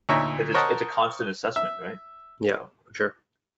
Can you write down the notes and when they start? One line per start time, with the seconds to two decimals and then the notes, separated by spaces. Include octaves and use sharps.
0.09 D2 A#2 D#4 C#5 E5 A#5
0.54 A#4 C5 C#5 D#5 F#5 A5
1.56 E5